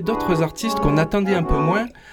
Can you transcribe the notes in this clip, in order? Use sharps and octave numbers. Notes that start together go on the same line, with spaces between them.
G2 E3 D4 F#4 G#4 B4
D2 G3 G#3 C#4 C#5
F#2 A2 B3 C4 F5 G#5
A3 B3 C#4 F#4